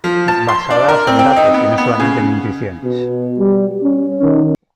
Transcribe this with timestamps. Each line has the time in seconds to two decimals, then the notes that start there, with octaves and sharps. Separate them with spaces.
0.04 F3
0.28 A5
0.49 C6
0.70 D4
0.88 A#4
1.07 C4
1.19 C4
1.36 D#4
1.54 B3
1.78 B3
1.99 C#3
2.84 B2
3.39 G3
3.83 C#4
4.22 D#3